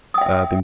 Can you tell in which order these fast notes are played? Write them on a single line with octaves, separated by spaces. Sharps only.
D#6 G5 E5